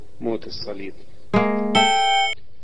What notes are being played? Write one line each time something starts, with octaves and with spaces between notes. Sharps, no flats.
G#3 A#3
A4 E5 G5 C#7 G7